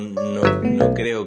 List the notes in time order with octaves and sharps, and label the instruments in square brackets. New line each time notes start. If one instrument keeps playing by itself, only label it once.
[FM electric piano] C#5 D5
[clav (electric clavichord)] G1 F#3 E5
[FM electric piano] A3 B3
[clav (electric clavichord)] B1